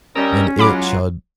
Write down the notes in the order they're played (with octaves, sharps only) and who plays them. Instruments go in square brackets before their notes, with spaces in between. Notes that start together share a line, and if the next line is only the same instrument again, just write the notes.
[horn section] G3 D#5 [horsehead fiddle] C#4 [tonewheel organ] A#4 A#5 E6
[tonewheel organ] F#3 [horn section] G#3 F4 F#4 [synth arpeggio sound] B5 D6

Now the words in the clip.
and it shall